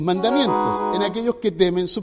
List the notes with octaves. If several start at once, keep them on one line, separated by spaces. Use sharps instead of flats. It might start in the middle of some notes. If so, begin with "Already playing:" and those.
C#4 F#4
A#4 C#5
G#3 D#4 F#4 G#4 B4
G#3 D#4 F#4